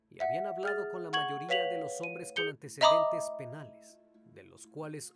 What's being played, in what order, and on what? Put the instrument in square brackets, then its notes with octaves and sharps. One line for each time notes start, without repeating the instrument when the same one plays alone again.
[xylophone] E5 F#5
G#4 F6 A6
F#5 C#6 G#6 F#7
B4 C#5 F5 B6 F7 F#7
D#7
G#4 G6 C#7 G7
D#5 E5 A#5 B5 D6 D#6